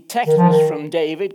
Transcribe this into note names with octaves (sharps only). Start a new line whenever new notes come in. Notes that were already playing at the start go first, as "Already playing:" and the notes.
D#3
F3
D#3